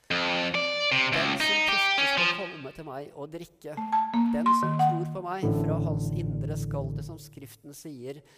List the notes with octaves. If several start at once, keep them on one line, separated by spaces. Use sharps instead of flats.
F2
D5
C3
C#2
D#4
G4
C#4
F3
A3
A5
A#3
C6
D#3
F#5
A1 A2 D3